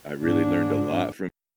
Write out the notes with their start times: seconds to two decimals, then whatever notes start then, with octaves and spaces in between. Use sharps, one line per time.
0.23 G#2 D4